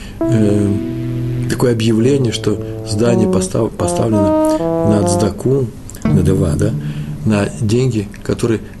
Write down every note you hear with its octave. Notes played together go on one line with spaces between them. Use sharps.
B2 E4
A2
F#3
F3
D#4
E3
F3
D3 D#3 A3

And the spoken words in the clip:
э, такое объявление, что здание поставлено на Цдаку, на Дева, да, на деньги, которые